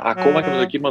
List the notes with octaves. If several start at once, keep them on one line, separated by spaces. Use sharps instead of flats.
F#3
F#3